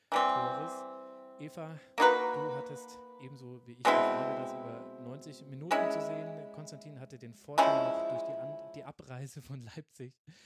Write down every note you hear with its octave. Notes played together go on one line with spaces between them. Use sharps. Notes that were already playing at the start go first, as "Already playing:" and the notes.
E3 G3 C4
A#3 D#4 F#4 B4
B2 G#3 C4 E4
G#3 C#4 E4
F3 G#3 C#4 E4